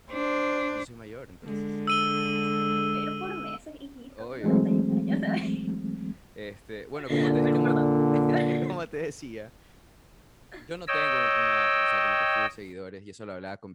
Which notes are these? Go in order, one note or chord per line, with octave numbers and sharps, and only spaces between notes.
D4 C5
D3 G#3
E6 D#7 G7
E3 F#3 G#3 A3 C4
A#2 D3
C#5 D#5 G5 E6